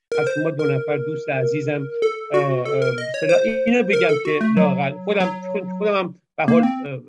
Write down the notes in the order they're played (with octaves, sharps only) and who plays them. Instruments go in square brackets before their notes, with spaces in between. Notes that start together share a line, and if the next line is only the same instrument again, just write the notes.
[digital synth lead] A#4
C5
A#4
A4
F#4
A4
A#4
D#5
C#5
C5
A#4
A4
F#4
A3
F#3
F#3
A#3
C4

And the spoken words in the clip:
از شما دو نفر دوست عزیزم اینو بگم که لاقل خودم خودم هم به حال